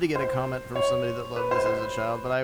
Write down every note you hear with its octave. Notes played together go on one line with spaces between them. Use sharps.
C5
C#5
B4
C5
C5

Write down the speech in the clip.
to get a comment from somebody that loved this as a child, but I